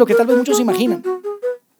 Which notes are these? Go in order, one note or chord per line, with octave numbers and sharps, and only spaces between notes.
A#4
B4
G#4
F#4
F4
F#4
G#4
B4